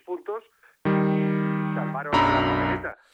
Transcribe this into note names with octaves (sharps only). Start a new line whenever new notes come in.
D#3 G3
B1 F#2 D4 A#5 B5 E6